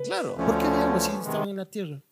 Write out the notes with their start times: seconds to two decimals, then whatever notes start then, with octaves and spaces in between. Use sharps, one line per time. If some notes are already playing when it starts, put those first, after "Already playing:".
Already playing: B4
0.35 D2 D3 F3 A3 C#4
1.24 C3 D#3 G#3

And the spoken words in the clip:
Claro. ¿Por qué de agua si estaban en la tierra?